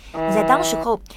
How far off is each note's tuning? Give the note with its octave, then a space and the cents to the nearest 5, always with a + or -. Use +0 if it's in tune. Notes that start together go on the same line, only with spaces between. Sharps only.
E3 -30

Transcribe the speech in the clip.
在当时候，